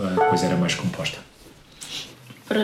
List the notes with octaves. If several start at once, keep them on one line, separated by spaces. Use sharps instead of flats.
A4 F#5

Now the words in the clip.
a coisa era mais composta. Para